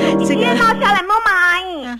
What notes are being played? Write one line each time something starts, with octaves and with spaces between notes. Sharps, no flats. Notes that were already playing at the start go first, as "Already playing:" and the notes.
Already playing: D#3 G3 A#3 C#4 E4